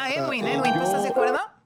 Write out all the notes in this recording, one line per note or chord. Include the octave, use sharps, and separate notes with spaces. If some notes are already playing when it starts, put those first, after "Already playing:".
D#3 E3 A#3
G5
F4 A4 C5 F#5